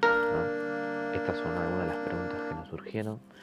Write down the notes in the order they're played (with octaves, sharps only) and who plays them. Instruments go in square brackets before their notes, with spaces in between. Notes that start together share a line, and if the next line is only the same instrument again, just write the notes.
[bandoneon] A#3 D4 [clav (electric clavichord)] A#4